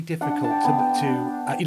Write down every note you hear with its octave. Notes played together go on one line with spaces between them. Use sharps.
D4 F#5
A5
G5
B3
G5
D4